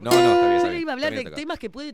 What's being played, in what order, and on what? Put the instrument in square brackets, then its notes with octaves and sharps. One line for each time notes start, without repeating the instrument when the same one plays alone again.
[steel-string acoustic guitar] F4 B4